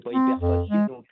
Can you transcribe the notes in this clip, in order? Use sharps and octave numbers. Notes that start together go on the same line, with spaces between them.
C4
F2
G#3